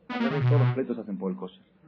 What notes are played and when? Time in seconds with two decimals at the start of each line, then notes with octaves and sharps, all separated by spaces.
0.09 B3
0.20 A#3
0.30 D#3
0.41 B2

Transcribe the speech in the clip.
Al revés, todos los pleitos hacen por el kosher.